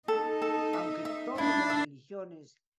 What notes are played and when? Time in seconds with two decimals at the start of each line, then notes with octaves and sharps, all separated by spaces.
0.08 D#4 A4
0.42 A4
0.73 E5
1.05 E5
1.37 D4 E4
1.70 E5